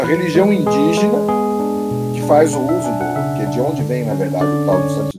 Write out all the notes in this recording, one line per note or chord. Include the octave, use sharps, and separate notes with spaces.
E3 B4
G#3
G#3 G#4
G#3
B3 G#4
D4
B2
D4
D4
E5
D4 G#5
F#5
C#3 E5
D4
D3
C#4
D3 D5
C#4 C#5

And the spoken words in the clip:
a religião indígena, que faz o uso do. que é de onde vem, na verdade, o tal do Santo